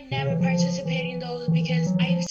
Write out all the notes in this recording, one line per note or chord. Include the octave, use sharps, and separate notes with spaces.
C3
C#3
E3
F3
E3
D#3
E3
E3
F#3
F3